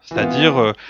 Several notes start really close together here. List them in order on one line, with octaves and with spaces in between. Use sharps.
E3 F4 B3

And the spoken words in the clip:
C'est-à-dire euh,